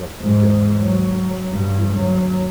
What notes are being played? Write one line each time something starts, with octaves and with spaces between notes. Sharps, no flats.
G#2
F#3
G2
F#3